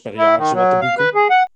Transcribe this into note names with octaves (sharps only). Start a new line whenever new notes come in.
E4
D#3
F#3
F5
B4
G#4
F#5